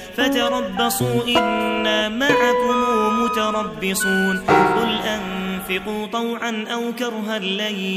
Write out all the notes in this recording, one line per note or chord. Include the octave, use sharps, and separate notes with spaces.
C#4
C#5
G5
B2
E4 B4 F5
B4
D#6
F#6
C2 D#3 F#3 G4 A#4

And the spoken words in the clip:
فتربصوا إنا معكم متربصون قل أنفقوا طوعا أو كرها لن